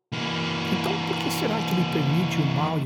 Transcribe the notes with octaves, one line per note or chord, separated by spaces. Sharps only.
E3 A#3